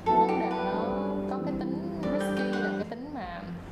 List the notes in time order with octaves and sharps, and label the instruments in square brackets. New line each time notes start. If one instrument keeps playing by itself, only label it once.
[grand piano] F#3 B3 E4 [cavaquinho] A4
[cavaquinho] G4
B4
[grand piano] G3 D4 A4 C5
E3 G3 C4
[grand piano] G3 D4 A4 C5 [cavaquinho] D5
[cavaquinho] G5
G5
F#5